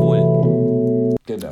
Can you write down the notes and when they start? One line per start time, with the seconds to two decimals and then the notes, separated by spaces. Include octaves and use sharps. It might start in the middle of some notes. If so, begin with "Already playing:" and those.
Already playing: C3 E3 F#3 A3 E4
0.43 B2 F#3 A3